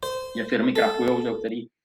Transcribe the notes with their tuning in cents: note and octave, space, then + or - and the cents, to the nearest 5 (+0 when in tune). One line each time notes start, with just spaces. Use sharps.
C5 -20
A4 -10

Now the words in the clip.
že firmy krachují, že, který